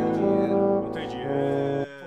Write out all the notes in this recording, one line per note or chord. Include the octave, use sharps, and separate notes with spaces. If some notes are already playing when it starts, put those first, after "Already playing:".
Already playing: A1 A2 E3 B3 F#4
G3
G3
C#3